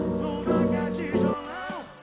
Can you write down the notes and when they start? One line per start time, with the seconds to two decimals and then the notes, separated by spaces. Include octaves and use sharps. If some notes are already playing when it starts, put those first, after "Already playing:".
Already playing: G2 F#3 A#3 D#4
0.46 G2 F#3 A#3 D#4
1.12 F#3 A3 C4